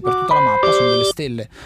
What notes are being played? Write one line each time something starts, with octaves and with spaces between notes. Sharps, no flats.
F#4 D6
C5 B5
G4 D5 D6